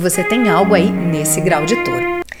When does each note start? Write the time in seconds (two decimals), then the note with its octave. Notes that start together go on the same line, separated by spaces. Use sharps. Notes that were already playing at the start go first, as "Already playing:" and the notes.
0.11 G#4
0.60 F#2
0.95 D#3
1.48 F4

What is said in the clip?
você tem algo aí nesse grau de Touro.